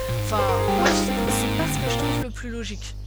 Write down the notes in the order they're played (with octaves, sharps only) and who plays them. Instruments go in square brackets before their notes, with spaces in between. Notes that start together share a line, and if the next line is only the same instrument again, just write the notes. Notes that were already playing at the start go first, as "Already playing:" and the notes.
Already playing: [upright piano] C5
[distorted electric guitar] A#2
G#2
G2
[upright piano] C5
A#4
G#4
[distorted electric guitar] G2 [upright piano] G4
[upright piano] F4
D#4
C4
A#3
[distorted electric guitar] G#2 [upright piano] C4
[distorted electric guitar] D#3
D3
C3
[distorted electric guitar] A#2 [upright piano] A#3
[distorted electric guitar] A#2 [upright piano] D4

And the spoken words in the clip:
enfin, moi, c'est pas ce que je trouve le plus logique.